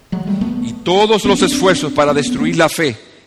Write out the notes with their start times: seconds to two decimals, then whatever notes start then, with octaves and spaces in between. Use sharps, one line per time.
0.12 F#3 G#3
0.27 G3 A3
0.41 A3 B3
1.25 B3 C#4
1.38 C4 D4
1.52 C4 D4
2.08 B3 C#4
2.27 B3
2.37 A#3 C4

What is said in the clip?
Y todos los esfuerzos para destruir la fe